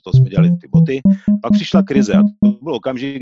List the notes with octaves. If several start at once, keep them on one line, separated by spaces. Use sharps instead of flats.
C3
E3
F3
E3
G3
G#3
G#3
G3
G#3
G3
G#3
G#3